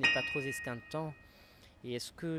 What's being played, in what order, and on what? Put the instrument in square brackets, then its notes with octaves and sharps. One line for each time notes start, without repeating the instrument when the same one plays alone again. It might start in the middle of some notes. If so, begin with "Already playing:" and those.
[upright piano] A#6 D#7 F7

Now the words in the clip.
n'est pas trop esquintant? Et est-ce que